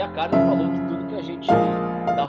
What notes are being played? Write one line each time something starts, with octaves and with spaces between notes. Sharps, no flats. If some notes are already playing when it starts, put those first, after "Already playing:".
Already playing: F1
F#2 C#3 F3 E5
A#1 A#2 F3 G#3 F5
F5